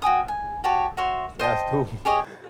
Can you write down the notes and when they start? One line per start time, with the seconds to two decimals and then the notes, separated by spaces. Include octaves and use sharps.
0.02 F#4 G5 G#5 D#6
0.28 G#5
0.64 F#4 G4 C#5 A5
0.97 F#4 C#5 E5 C6
1.39 C5 D#5 G5 A5
2.05 G4 G#4 C#5 D#5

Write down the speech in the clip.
Ya estuvo.